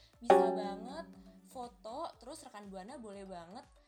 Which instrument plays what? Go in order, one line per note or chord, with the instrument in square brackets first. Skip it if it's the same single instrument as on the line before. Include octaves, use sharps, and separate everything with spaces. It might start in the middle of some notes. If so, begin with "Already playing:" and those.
[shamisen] F#3 G3 C#4